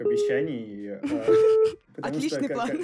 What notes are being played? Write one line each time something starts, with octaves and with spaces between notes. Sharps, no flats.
G#4
A4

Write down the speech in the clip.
обещаний. Э, Отличный план.